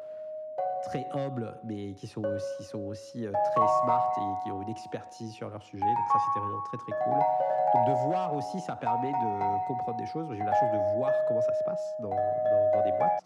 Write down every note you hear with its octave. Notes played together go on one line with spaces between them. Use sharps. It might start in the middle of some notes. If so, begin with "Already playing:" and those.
Already playing: D#5
C#5 F#5
C#5
D#5 G#5
C#6
F#5 A#5
F#5 A#5
G#5
A#5
G#5 C#6
D#5
F#5
G#5
F#5 A#5
C#5
D#5
F#5
G#5
F#5 A#5
F#5 A#5
F#5 A#5
F#5 A#5
F#5
D#5 G#5
D#5
F#5
D#5
D#5
C#5 F#5
D#5 G#5